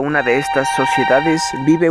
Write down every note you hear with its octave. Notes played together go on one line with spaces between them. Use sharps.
G5 A#5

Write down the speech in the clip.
una de estas sociedades vive